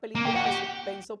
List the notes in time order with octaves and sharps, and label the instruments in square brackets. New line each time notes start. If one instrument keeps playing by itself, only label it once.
[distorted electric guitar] A#3
G4
F#4
G4